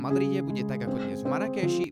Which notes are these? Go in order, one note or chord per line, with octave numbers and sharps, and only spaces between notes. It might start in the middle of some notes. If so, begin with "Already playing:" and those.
Already playing: C#3 G#3
C#3 G#4
G#3
C4
C4
F3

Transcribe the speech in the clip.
Madride bude tak ako dnes v Marrakeši,